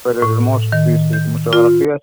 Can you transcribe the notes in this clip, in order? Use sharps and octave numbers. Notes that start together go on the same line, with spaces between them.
A2
D#3
G6
F4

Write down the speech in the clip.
περιορισμός της δημοσιογραφίας